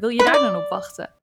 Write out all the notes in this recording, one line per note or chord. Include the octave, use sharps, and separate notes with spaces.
B4
E4
D5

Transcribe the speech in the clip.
Wil je daar dan op wachten?